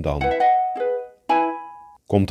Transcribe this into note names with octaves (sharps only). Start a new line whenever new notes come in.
E4 B4 F#5
E5
D#5 F#5
E4 G#4 B4
E4 B4 G#5 B5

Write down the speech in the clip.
dan? Komt